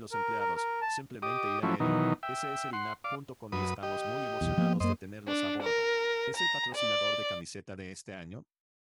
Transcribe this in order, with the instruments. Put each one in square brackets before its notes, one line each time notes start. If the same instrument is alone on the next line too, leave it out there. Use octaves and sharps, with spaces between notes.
[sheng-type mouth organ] A#4
A#4
A#4
A5
[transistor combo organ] G4 D#5 D6 D#6
F3 F#3 A3 C#4 E4
B2 D#3 E3 F#3 D#4
E5 G5
F#5 C6
D5 F5 D6
F#2 B4 D#6
G4 D#5
[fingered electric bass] B1 E2
F3 A#3 B3
[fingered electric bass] F#2 A#3 [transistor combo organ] C5 D#5
[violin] D4
A#4
A#5
D5